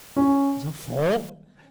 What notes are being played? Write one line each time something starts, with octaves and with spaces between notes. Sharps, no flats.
C#4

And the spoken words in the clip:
你说佛